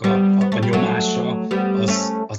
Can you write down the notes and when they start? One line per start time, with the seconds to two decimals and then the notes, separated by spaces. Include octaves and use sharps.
0.04 G3 B3
0.41 B3
0.52 A3
0.63 G3
0.73 F#3 A3
1.51 G3 B3
1.88 A3 C#4